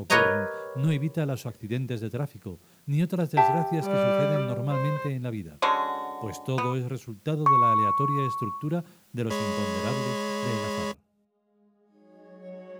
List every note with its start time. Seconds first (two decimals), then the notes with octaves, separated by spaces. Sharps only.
0.10 G4 A#4 B4 C#5 D#5 A#5
3.37 G4 E5 A5
3.83 G3 D5
4.71 C5
5.62 D3 G#3 C#4 F#4
6.58 B3
7.46 C#6
9.30 G#3 C#5 B5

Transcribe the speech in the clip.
ocurren no evita los accidentes de tráfico ni otras desgracias que suceden normalmente en la vida, pues todo es resultado de la aleatoria estructura de los imponderables del azar.